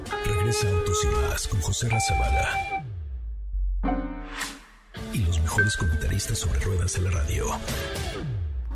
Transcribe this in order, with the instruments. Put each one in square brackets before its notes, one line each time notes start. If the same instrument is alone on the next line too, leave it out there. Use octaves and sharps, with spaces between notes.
[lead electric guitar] G#4
G5
[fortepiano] F#2 C4 D4 F#5
[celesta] G6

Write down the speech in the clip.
Regresa Autos y más con José Razabala. Y los mejores comentaristas sobre ruedas de la radio.